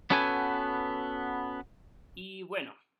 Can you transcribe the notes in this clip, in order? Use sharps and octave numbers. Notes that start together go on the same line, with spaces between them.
B3 C#4 F#4 A4 B4 G#5